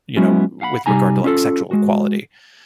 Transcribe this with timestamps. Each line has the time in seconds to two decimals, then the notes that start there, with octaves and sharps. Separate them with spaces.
0.16 F#3 G#3 B3 C#4 E4 F#4
0.61 F5 F#5 G#5 B5
0.86 C3 G3 D#4 G#5 A#5
1.24 C#4 F4 A4
1.71 G#3 F#4